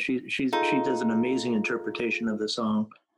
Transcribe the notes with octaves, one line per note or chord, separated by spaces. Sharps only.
D#4 F4 G#4 A4